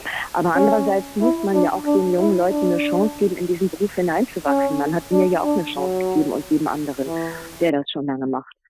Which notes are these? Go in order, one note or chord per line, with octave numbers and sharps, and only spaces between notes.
C#4
E4
D4
D4
E4
D4
C#4
D4
D4
F#3
E3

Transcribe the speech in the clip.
Aber andererseits muss man ja auch den jungen Leuten eine Chance geben, in diesen Beruf hineinzuwachsen. Man hat mir ja auch eine Chance gegeben und jedem anderen, der das schon lange macht.